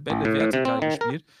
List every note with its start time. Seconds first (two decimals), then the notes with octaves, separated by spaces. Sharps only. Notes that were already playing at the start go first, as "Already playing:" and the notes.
0.10 A1
0.25 A2
0.40 A2
0.53 C3
0.65 C4
0.82 D#3
1.01 A#4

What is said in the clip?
Bälle vertikal gespielt